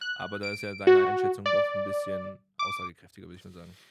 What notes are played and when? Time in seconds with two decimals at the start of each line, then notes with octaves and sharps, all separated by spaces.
0.01 F#6
0.43 D7
0.87 F#4
1.46 D5
2.59 D6